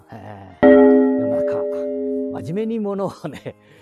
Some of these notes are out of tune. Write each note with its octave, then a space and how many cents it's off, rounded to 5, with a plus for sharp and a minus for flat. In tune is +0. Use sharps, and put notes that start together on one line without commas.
C4 +0 G#4 +0 D5 +0